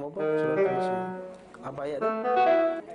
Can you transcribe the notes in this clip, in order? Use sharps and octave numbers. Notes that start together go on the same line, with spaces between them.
D#3
G3
F#3
A3
B3
F#4
E4